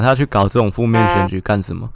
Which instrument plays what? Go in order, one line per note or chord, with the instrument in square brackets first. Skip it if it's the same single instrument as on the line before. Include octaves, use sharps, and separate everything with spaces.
[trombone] F3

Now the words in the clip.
他去搞这种负面选举干什么？